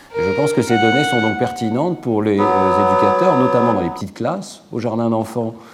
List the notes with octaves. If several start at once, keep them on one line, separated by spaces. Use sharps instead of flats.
A#4
F#5
F#3 B3